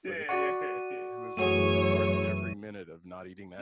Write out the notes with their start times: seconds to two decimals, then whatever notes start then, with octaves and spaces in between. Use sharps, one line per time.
0.29 F#4 D5 F#5 C#6
1.37 F#2 E3 A3 F#4 G#4 C#5 D#7